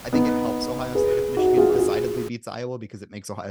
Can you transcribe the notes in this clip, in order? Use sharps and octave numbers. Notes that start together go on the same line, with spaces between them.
B3 D#4
G#4 B4
D#4 F#4
F4 G#4
F#4
F4 G#4